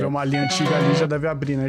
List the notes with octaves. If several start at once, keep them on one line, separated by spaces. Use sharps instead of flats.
F#5
F#3
E3 F4
D5